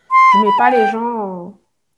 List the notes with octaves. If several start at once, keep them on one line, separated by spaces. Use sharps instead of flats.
C6
B5
B5
G#5
G5